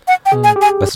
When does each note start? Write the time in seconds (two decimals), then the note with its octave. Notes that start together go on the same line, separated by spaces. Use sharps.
0.08 F#5
0.26 G5
0.32 G#4
0.44 G#5
0.56 G4
0.62 G#5